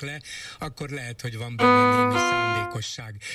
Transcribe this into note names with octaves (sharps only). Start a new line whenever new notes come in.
B3
F4